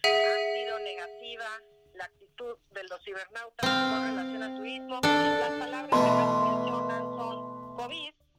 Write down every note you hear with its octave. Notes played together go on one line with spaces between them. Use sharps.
G#4 E5 F#5 B6 D#7
C4 F5
D4 A4
B2 E3 A3 C6